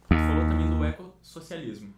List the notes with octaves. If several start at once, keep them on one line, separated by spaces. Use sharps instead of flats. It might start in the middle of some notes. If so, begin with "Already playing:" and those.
D#2